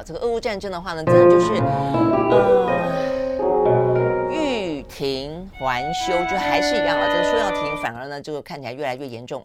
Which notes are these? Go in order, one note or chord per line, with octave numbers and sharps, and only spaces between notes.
F3
A2
C#3
E4
G4
B4
C4 C5 C#5 D#5
F#3 G#4
B2
A#4
F#5
E4
D4
B4 D#5
D6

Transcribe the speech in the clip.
这个俄乌战争的话呢，真的就是，呃，欲停还休，就还是一样啊。这个说要停，反而呢，就看起来越来越严重。